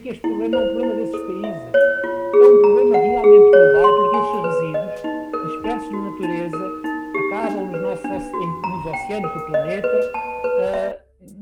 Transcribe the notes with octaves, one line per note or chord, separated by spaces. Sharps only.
E4
C5
E4
A4
E5
C#5
F4
G#4
A#5
F#5
G#4
C#5
C6
G#5
B4
D#5
D#4
A#4
D#4
F#4
D#4
A#4
D#4
G4
D4
B4
D4
F#4
A#5
G5
A#4
D#5
B4
A5
B4
E5